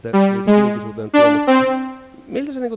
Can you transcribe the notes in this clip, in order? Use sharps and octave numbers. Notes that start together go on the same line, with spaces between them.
G3
G#3
D4
C4